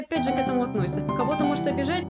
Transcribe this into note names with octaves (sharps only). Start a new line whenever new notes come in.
E2 G5
C4 F#5
G5
G3
C3
D2
D4
G3 C6
G3 A5
G5
G3 F#5
E3
F#2
E3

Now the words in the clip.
опять же к этому относишься. Кого-то может обижать,